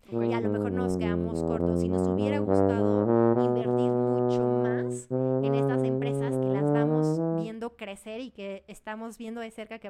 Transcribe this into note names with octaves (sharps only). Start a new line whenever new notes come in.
A#2
G#2
F#2
F2
E2
F2
F#2
G#2
G2
G#2
A#2
B2
B2
C3
C#3
C3
C#3
C3
D3
D#3
E3